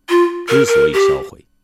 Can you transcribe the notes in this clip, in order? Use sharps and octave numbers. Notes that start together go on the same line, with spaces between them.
F4
A#4
A#4
G4